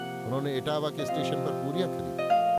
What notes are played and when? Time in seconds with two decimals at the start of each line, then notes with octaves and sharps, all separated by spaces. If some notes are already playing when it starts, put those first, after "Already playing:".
Already playing: C3 F3 A#3 F#5
0.48 C3 F3 A#3
0.99 D#5
1.08 C3 F3 C4 F4 F5
1.69 C3 F3 C4 F4
2.18 D#5
2.29 A#2 F3 A3 F5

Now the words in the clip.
उन्होंने इटावा के स्टेशन पर पूरियाँ खरीदी।